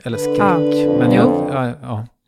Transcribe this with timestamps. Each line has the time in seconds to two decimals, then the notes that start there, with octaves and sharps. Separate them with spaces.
0.11 D3 B4
0.85 F2